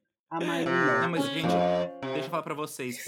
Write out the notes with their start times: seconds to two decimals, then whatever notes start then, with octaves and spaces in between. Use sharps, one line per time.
0.66 C3
1.17 C#4
1.43 F2
2.02 C3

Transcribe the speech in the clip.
A Miley não. Não, mas, porque- gente, deixa eu falar pra vocês.